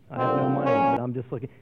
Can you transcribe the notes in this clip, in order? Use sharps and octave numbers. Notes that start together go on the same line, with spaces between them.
F2 D3 G3 A#3 C4
F#3 A#3 C#4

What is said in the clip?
I have no money, but I'm just looking.